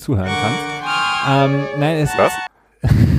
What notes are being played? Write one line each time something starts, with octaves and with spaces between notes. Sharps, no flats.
D3 A#4 F#5 C#6 D6
G5 G#5 C6 C#6 D#6 F6
G#4 C#5 D5
F#5 A5 A#5 C#6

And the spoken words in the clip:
zuhören kannst. Ähm, nein, es Was? ist